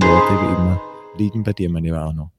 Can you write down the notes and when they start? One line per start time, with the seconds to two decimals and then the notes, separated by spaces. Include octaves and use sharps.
0.01 D#4 G#4 B4 C5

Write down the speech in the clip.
Worte wie immer liegen bei dir, mein lieber Arno.